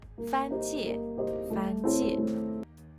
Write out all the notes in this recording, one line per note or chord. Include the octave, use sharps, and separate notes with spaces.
A#3
D#4 G4 C5 D#5
A#3
D#4 G4 C5 D#5
A3
C4 E4 A4 C#5
A3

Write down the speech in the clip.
番界，番界，